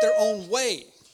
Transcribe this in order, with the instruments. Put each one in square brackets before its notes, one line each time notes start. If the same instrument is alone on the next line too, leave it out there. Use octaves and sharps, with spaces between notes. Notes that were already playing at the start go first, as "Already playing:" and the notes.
Already playing: [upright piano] D#5